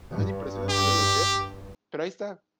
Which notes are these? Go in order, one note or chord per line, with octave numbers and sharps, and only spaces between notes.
G2
G4